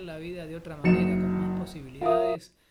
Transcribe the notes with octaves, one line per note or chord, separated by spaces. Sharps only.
F#1 F#3 D#4 C#7 E7
F4 A#4 E5 D#6